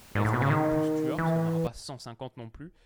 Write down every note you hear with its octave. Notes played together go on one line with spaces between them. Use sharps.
G#2
A2
B2
C#3
D#3
E3